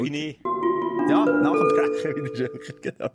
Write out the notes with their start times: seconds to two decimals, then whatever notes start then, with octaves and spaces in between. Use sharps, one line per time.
0.45 F#4
0.63 F4
0.82 F4
0.99 D4
1.27 B4
1.54 A4